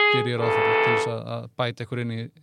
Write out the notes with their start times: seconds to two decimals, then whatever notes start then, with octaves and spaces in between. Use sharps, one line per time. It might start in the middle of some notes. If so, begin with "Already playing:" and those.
Already playing: G#4
0.36 D#2 C#3 E3 A4